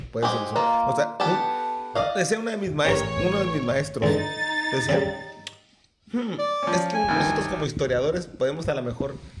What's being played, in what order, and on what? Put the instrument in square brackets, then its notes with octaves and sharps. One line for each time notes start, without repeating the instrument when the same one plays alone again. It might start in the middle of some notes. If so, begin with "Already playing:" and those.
[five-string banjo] G#3 C4 G4
A#3 F4 D#5
B3 G4 A4 A5
D5 D#5 F5
[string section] A1 C#5 [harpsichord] C#4 G4 A#4
[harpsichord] C#2 D3 [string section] D#4 A6
[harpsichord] C#3 G3
[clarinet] D5
[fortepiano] F3 C#4
[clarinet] G#5
[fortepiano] G2 C3 D#3